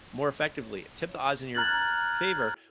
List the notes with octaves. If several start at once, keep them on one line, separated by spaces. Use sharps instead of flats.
A#5 F6 F#6 G#6 A6 F#7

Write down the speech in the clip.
more effectively, tip the odds in your favor